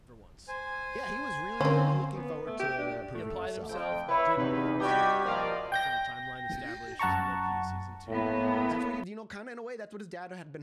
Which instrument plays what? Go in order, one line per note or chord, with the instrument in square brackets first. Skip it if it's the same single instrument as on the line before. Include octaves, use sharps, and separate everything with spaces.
[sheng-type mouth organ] C5 G#5
[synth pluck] D3 [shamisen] A#3 C#4 [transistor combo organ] C4
[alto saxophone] B3
A3
G4
D4
[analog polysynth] A3
[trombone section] F2 [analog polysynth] G5
[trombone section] E4 [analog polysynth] B4 C#5
[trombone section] E2 [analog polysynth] C3 D#4 B4
[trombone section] G3 F#4 G4 [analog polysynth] D#5 G#6 B6
[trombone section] F3 A#3 [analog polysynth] D5 D#5 F5
[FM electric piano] G5 G6 A#6
F#2 F#5 A5 A#5 C#6
[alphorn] A2 [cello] A#3 B3